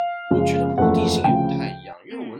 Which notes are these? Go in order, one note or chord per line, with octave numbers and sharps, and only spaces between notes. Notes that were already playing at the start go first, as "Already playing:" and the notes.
Already playing: F5
F#1 F#2 C#3 F3 G#3
F#1 E2 C#3 F3 A3 F#5
D2 C#3 F3 G5